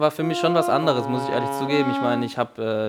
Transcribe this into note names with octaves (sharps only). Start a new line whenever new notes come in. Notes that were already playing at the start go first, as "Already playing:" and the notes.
F4
C#3
C#4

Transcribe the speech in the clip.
war für mich schon was anderes, muss ich ehrlich zugeben. Ich meine, ich habe